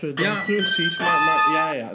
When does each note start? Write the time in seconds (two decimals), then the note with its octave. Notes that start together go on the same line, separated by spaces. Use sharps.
0.17 B6
0.60 G6
0.99 A5 D#6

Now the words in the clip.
we dan ja terug... precies, maar, maar ja, ja,